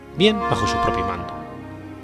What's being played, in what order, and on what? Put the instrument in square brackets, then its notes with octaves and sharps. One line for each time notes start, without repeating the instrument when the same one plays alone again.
[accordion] A#3
F4
A#3